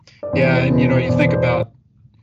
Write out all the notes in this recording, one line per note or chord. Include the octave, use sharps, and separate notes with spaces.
D5
E2 C5
B2 B3 C5
C5
E2 D5
C5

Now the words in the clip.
yeah, and you know, you think about